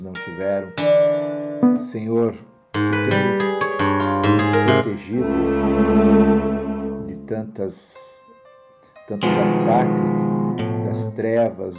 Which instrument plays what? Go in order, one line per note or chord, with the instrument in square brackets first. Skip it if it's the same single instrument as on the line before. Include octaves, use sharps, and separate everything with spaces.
[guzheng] A#4
D3 E3 D4
[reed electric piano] B3
[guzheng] G#2
B4
G3
G#4
C#5
G2
F4
G#2
G#4
A#4
C3
[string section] C#2 A3
[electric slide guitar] B2 F3 B3 [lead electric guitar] D#3 G#3
[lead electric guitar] A2